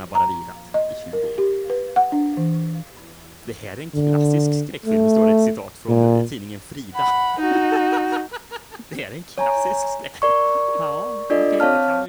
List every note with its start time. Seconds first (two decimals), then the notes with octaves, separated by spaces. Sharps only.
0.15 A#5
0.74 D#5
1.13 A#4
1.38 G4
1.70 B4
1.96 F#5
2.12 D4
2.37 E3
3.95 D3
4.86 A3
5.88 A#2
6.95 F#5 B5
7.40 D#4 F#4
9.38 C#5 G#5 A#5
10.22 A#4 D5 C#6
11.30 D4 F4 A4 D5 D#5
11.60 C4 C#5 F5 A5 F6